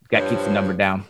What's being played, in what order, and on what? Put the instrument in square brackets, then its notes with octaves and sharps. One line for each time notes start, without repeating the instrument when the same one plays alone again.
[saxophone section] G2 F3 [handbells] B4 C#5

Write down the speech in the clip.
That keeps the number down.